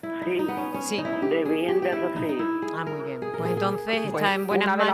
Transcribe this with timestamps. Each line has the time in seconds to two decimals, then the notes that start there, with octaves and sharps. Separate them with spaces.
0.03 E4
0.21 D#4
0.39 D#4
0.48 B3
0.57 C#4
0.74 C#4
0.98 D#4
1.05 E4
1.12 D#4
1.22 G4
1.45 G#4
1.68 G4
1.82 G4
1.92 E4
2.16 D#4
2.29 D#4
2.39 E4
2.62 G#4
2.86 A#4
3.22 G#4
3.34 A#4
3.45 G#4
3.57 G#4
3.93 G#4
4.27 G4
4.51 G4